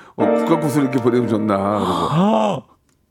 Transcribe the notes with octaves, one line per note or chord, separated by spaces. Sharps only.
A#3 D#4 A4 D5 F5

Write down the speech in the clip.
어, 국화꽃을 이렇게 보내줬나. 그래서